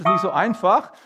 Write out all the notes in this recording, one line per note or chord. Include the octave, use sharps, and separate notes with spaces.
E5 G5 A5 C#6 D#6 E6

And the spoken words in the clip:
Das ist nicht so einfach.